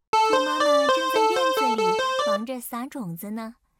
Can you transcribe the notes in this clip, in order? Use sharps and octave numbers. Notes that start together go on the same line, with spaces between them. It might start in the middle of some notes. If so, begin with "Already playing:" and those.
A4
C5
D5
C5
A4
C5
A4
A4
C5
D5